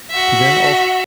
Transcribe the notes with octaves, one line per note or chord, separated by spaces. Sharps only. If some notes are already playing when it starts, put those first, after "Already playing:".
F#4 E5